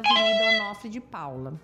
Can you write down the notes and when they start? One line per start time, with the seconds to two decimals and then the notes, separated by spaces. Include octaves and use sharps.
0.06 G#5
0.11 C6
0.16 E5